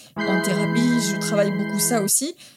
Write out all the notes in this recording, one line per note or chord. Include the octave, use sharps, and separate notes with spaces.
E3 G#3 B5 G6 C7